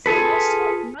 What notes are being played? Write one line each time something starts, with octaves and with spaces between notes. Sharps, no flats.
F4 G#4 A4 B4